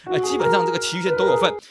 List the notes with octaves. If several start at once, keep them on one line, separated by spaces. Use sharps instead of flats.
F#4
G#4
A#4
B4
A#4
G#4